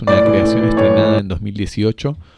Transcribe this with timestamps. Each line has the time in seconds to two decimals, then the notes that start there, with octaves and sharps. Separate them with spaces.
0.07 A2 D5
0.25 E3
0.43 A2
0.60 E3
0.77 A2 C#5
0.95 E3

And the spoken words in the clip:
una creación estrenada en 2018